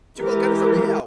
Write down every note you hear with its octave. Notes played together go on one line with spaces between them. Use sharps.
E3 G#3 G4 A#4